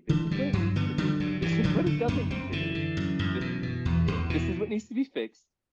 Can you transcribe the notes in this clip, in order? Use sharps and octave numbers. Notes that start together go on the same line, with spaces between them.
D3 E3
G2 G3
G2 F#3
D3 B3
D3 G3
G2 F#3
G2 E3
D3 F#3
D3 A3
F#2 B3
F#2 C4
D3 E3
D3
F#2
F#2
B2
B2
E2
E2
B2 E3